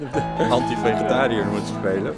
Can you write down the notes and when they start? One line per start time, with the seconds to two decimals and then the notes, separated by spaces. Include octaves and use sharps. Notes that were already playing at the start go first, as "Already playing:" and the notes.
0.13 A1 G#5
0.37 A5
0.45 A2
0.61 G#5
0.76 G#3
0.83 F#5
0.93 E5
1.03 B3 F#5
1.38 A1
1.69 A2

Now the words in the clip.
de anti-vegetariër moet spelen.